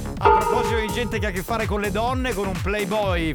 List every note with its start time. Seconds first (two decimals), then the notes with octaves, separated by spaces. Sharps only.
0.25 G#4 A#4 A5 A#5